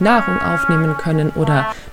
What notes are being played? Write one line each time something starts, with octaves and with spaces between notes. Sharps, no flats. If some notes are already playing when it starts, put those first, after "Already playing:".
Already playing: C#4
A3